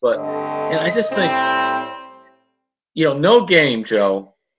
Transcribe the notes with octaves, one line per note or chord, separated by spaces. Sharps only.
G2 D3 A3 C4 D#5
A2 G3 C4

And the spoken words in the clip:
But and I just think, you know, no game, Joe,